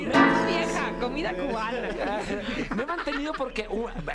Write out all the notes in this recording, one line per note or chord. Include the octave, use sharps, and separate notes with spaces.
F3 A3 A#3 C4 C#4 E4